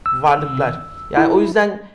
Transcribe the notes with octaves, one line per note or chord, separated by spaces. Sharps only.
E6
E4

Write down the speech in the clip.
varlıklar. Yani o yüzden